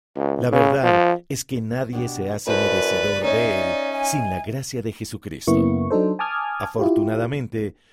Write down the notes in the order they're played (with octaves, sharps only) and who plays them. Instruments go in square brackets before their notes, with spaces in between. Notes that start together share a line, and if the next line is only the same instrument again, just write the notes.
[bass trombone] C#2
C#3
F3
[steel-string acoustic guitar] B2 D4 G4
[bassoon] F#2 [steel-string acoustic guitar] E4 C5 A5 [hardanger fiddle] B4 [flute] D5
[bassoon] C#4 [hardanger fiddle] D#4 [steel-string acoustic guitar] C#5 D#5 E5
[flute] G#5
[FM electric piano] F#2 C#3 A#3 B3 E4 C#6
F#3 D4 D#4 A4 C5
G#5 A5 D6 D#6 F6 G#6
E4 F4 G4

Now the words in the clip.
La verdad es que nadie se hace merecedor de él sin la gracia de Jesucristo. Afortunadamente,